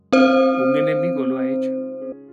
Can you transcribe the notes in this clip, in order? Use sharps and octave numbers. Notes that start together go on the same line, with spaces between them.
C4 C5